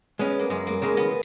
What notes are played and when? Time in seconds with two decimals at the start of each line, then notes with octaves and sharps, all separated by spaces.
0.19 G#3 B3 C#4
0.40 A#3
0.50 F#2 G#3
0.67 A#3
0.82 C#3 G#3 A#3
0.97 B3